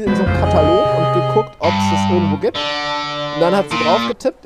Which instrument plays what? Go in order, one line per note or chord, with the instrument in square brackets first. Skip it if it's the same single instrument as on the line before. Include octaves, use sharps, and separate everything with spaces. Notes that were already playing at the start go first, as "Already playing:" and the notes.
[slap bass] F#3 G#3 A#3 [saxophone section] F#4 B4 C5
[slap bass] A1 F2 C#3 [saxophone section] F4 C5
[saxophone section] G#4 D#5
[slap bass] C3
[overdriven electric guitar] G2
D3
A#2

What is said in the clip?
in so einem Katalog und geguckt, ob es das irgendwo gibt. Und dann hat sie drauf getippt.